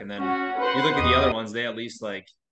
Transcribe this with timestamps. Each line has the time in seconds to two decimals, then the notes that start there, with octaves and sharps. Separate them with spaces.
0.17 C#4 F#4
0.59 B4 C5 F#5 C6
0.97 E2 G4 D#5 D#6